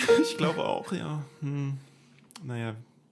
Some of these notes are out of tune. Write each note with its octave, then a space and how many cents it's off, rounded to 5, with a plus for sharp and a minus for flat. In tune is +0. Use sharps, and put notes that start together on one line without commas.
A#4 +0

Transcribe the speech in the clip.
Ich glaube auch, ja. Hm. Naja.